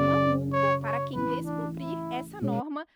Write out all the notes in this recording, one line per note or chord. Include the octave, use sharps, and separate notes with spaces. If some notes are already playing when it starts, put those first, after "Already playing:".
Already playing: F#2 C#3 F#3 D5
C#5
C#5
A1 A2 E3 B4
D4
E4
B2 G#3 C#4